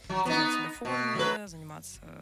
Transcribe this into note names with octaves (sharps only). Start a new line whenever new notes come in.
F#3
B3 D#4
B2
F#3 B4